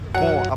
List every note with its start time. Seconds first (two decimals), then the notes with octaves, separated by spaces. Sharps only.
0.14 F#3 F#5